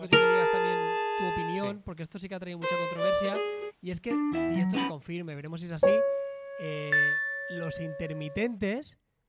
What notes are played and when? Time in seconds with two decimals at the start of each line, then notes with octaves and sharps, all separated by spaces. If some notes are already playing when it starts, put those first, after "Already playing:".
0.13 G#4 A#4 A5
2.62 C5
2.97 D5
3.35 G#4
4.11 D4
4.32 E2 E4 E5
4.56 F#3
4.74 B3 C#4 D#4 A5 B5
5.83 C#5
6.92 A6